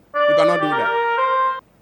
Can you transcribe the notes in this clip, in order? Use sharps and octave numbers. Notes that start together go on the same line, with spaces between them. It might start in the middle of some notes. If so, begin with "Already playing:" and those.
D5
D5
G4
A#4
A#4
C5